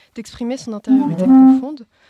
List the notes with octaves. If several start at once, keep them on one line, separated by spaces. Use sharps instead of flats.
C4
D4
E3
F#3
C4